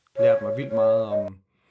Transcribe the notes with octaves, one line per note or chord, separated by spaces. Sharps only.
C#5
C#5
D#5